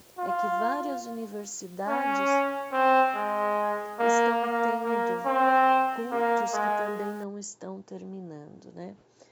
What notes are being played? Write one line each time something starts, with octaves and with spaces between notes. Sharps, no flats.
F4
C#4
C4
G#3
A#3
A#3
A#3
C4
A#3
G#3